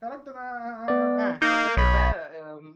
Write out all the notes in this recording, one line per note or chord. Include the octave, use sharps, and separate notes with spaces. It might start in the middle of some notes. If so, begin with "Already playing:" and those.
B3 D5
A#3 D#4 G6
B1 C#5 D#5 B5